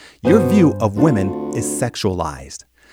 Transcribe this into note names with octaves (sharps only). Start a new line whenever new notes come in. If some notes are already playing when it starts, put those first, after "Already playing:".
G2 B2 C5 G#5
D2 C4 D4 F4